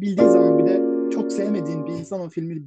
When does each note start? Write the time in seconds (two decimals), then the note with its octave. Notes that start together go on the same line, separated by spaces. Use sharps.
0.18 A#3 C#4 F4 F#4 G#4 D5